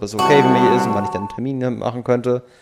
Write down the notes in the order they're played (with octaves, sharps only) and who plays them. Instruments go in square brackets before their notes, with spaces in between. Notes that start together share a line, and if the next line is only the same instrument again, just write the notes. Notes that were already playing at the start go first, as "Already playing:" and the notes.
[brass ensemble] C2 B2 [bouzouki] F#4 [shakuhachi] A5